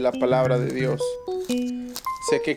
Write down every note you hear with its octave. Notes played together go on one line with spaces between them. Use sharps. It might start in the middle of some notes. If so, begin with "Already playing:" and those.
C4
D3
C#3
D3
B4
F#4
B3
C6
A#4